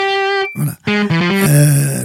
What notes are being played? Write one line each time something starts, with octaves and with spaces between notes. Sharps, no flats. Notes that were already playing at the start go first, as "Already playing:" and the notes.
Already playing: G4
G#3
E3
F3
G3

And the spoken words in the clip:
Voilà. Euh,